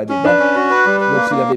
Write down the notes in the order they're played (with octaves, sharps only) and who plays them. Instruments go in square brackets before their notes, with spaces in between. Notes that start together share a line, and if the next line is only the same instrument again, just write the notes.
[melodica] C#4
[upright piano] D4 [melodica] B4
[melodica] C#4
F#4
B4
G3
B4
A#3
A#3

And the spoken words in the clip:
Adeba, donc s'il avait